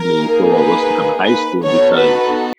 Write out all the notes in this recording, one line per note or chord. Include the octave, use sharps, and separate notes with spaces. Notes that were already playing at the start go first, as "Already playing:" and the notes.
Already playing: A#4
A#3 D#4 G#4
B4
B4
B3 D#4 F#4 A4 C#5
B4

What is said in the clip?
me for what was to come in high school because